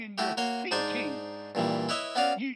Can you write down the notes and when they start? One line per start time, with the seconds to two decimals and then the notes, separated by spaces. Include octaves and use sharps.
0.18 A3 E4 F#4 G4
0.37 A#3 F#4 C#5 C6
0.71 G#2 D4 D#4 C5 D5 G#5
1.55 G2 A#2 E3 G3
1.89 E4 B4 C#5 D#5 E5
2.15 B3 C#4 F#4 D5 F5